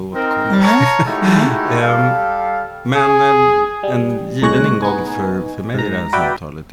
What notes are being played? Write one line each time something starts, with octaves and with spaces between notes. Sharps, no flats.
C4 D#4 A#4
C#5 F5 A5 A#5
G#3 A3 D#4 E4 F#4 G4
G3 G4 A4 F5
G#4
G3
C2 A2 G#3 C#5 F#6 A#6
B3 D#4 G#5
G#2 A#5
F#4 B4 D5 E5 G5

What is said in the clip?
att återkomma. Mm. um, men um, en given ingång för, för mig i det här samtalet